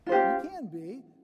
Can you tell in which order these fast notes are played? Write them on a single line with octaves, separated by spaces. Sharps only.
F4 C5 G4 C#4